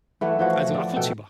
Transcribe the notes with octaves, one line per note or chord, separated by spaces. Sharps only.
E3 A3 F#5
E3 F3 F#4
D5
B2 A4 G5